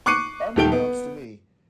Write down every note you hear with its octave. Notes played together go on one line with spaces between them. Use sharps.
C#6 D6 F#6 C7 C#7 D#7
D#1 D#3 G4 A4 D7 G7
B3